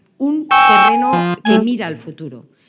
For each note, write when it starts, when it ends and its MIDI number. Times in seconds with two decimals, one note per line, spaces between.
0.51 0.88 79
0.51 1.20 80
0.51 0.88 85
0.51 0.88 88
1.13 1.34 53
1.45 1.58 57
1.45 1.57 80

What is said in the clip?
un terreno que mira al futuro,